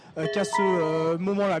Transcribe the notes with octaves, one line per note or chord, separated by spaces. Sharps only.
G#4 E5
A#5 B5 B6